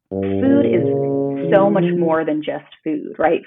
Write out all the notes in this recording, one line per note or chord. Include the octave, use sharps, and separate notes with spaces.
G2
A#2
C#3
E3
F3